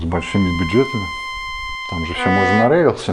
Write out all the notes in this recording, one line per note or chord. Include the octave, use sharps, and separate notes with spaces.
C6
B3